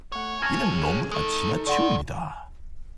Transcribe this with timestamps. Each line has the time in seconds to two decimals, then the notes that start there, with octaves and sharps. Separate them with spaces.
0.12 A3 C#5 F#5
0.42 F2 C#5 G#5 A5 F6 G#6 A#6
0.76 D4 G#4
1.11 D#3 G#3 D#4 A4
1.67 D#3 D5 F#5 C6